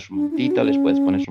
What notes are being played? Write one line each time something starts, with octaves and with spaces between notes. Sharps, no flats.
D4
E4
C#4
D4
F#4
C#4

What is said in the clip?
su mantita, les puedes poner su